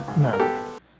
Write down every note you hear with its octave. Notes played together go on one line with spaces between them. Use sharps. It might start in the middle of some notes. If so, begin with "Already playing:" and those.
Already playing: C#2
G#2
G#2
A#4
B3 G4 A4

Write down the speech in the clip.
نعم.